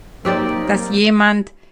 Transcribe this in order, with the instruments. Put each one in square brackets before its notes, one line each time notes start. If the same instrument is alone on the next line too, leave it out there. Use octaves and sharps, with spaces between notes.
[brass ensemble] F#3 D#4 [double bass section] A#3 [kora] C4 G4 D5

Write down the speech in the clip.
dass jemand